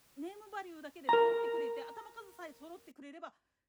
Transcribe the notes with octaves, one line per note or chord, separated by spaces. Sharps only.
A#4 A#5